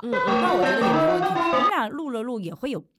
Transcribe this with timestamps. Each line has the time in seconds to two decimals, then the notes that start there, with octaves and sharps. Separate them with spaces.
0.13 B4
0.27 A3
0.46 F4
0.63 B3
0.81 A3
0.93 D#4
1.07 F4
1.22 F#4
1.35 E4
1.53 A#3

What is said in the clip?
嗯嗯，那我觉得也没有问题。我们俩录了录也会有